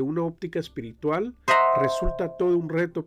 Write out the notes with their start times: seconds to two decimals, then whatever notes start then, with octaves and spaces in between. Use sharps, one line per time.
1.48 C5 D#5 E5 F#5 A#5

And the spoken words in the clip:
una óptica espiritual resulta todo un reto